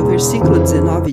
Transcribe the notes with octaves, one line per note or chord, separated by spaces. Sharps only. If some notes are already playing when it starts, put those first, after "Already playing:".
Already playing: E1 E2 C#3
F2 C#3 E3